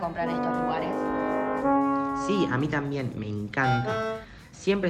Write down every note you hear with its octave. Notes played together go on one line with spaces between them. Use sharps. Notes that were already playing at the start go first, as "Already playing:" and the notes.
D3 F3 B3
G#1 D2 D#3 G#3 C4
C#3 C#4
G5 F6
A3